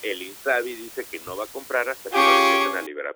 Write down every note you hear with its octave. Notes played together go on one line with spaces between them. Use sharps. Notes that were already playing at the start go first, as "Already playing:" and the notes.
C#4 F4 G4 G#4 C#6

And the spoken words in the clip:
El INSABI dice que no va a comprar hasta que no le empiecen a liberar